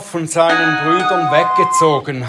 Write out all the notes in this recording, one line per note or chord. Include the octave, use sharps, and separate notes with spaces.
D#4 F#5 G#5 D#6
F#5
C6